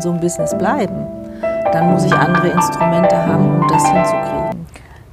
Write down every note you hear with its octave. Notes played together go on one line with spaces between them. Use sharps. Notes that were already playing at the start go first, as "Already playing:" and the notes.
Already playing: E5 G5
D5
A2 G3 E5
E5
D5 G5
G5
E2 D3 G3 E5
D6 G6
D6 G6
A5 D6
E5 A5
E5
D5 G5
G2 D3 G3
C6
A5
G5
E5